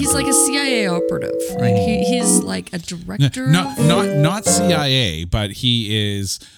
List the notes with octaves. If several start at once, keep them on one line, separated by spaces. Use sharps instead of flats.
D4 E4 A#4 C5 G#5 D#6
E4 A4 B4 C#5
F#3 B4 F5
F#3 A#3 B3 D4 E4 G#4
G#5
G2 A#3 D5
G4 D5
F#2 D3 F3 C5 C#5 F5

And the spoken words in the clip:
he's like a CIA operative, right? He he's like a No, director not of not not CIA, but he is